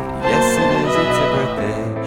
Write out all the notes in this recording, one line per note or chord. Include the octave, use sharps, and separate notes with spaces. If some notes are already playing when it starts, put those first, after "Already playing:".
A#3 C5 A5
B4 D#5 E5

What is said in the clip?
yes it is, it's your birthday,